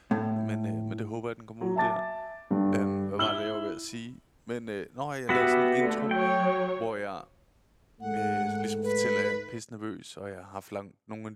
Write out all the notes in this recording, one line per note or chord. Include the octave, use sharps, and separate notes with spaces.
A2
F#3
E5 G#5 A5 D6 A6
G2 D3 G3
E4 E6 F#7 G7
B3 F#4 G4 E5
D3 A3
F#3 C#5 G5
G#2 D#3 A3 F#5
B4